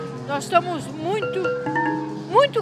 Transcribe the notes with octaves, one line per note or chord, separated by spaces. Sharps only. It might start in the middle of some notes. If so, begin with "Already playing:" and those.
Already playing: C#2 A#4
B2
G#3
C#2
C#2
C#2
C#2 B4
C#2 B4
C#2 D#4
E4
G#3 D#4
G#3
C#2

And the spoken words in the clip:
nós estamos muito muito